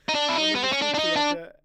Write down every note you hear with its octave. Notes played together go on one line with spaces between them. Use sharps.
D#4
D4
E4
D#4
B3
C4
C#4
D4
D4
D#4
D4